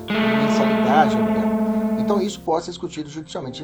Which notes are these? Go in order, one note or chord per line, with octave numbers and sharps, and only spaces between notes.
G#3 A3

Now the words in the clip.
mensalidade de aluguel. Então isso pode ser discutido judicialmente.